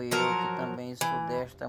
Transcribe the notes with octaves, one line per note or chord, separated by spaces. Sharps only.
F3 F#3 A#4
E3